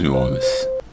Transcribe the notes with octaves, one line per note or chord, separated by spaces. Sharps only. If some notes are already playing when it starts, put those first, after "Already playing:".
C5
C5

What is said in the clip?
mil homens.